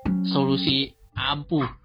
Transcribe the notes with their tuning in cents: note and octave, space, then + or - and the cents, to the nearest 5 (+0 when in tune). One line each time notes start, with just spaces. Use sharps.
F#3 +0 C#4 +0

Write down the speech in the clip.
solusi ampuh